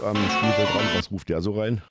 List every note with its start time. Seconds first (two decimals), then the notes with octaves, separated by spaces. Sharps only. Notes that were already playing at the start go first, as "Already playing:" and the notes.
0.15 A3 C4
0.30 F#4
0.43 D4
0.65 A#4 B4
0.79 A3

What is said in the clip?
am Spielfeldrand. Mhm. Was ruft der so rein?